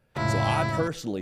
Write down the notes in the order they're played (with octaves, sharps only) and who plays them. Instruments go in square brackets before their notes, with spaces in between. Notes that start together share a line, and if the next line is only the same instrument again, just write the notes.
[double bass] F1 A2 [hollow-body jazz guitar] C#2 [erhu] E4